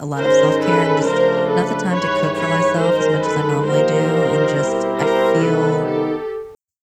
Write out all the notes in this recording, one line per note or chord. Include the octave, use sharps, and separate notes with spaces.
G#2 D#3 G#3 C#4 A#4 C5
A4 B4
C#3 F3 A3 D4 A#4 C5
A4 B4
G#2 E3 G3 B4 C#5
B4 C#5
F#2 D#3 G#3 A#4 C5
A4 B4
A#2 F3 A#3 D#4 G4 A#4 C5
B2 G3 C4 E4 G4
A#4 C5
C3 D#3 G3 B3 D#4 A4 B4
G4 A4